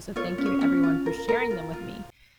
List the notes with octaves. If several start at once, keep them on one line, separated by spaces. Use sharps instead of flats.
F4 C#5
C#4
C#5
C#4
F4
A#4
A#4
F4
F4